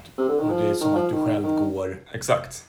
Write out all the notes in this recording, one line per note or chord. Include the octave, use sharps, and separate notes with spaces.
C3
D3
D#3
F3
D#3
F3
D#3
D#3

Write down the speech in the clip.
att, och det är som att du själv går exakt.